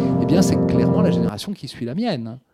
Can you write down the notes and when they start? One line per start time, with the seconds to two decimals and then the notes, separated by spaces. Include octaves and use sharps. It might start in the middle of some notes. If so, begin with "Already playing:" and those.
Already playing: F2 C3 G3 A#3
0.10 F2
0.31 C3 G3 A#3
0.52 F2
0.74 C3 G3 A#3
0.95 F2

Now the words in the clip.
eh bien, c'est clairement la génération qui suit la mienne.